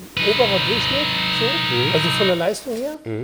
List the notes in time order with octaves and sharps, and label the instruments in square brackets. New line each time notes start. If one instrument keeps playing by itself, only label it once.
[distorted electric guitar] D#4 B4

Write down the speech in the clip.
oberer Durchschnitt, so, also von der Leistung her.